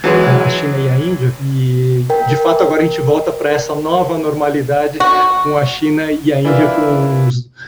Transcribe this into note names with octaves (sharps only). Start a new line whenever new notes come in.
E3 F#3 G#3
A#4 G5
F#4
E3 D4 E4 F4 A#4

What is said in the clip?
a China e a Índia, e de fato agora a gente volta para essa nova normalidade com a China e a Índia com os,